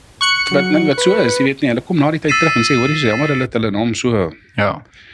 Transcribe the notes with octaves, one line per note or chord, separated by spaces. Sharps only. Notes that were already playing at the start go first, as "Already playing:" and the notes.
C#6 F#6 C#7
F#3
B4
E6 A6 B6 C7 D#7 E7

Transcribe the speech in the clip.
wat wat so is, jy weet nie, hulle kom na die tyd terug en sê hoor jy so jammer hulle het hulle naam so Ja.